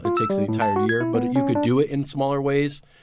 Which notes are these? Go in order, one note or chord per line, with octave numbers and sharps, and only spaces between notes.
F4
E6
G3
A2
A5
F#4
G#6
E4
B3
C#4
D4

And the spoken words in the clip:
It takes the entire year, but you could do it in smaller ways.